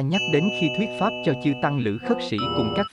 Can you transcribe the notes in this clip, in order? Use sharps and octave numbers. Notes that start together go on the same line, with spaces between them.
B2 E7 F#7
F3 B3
E2 A#2 G3 E6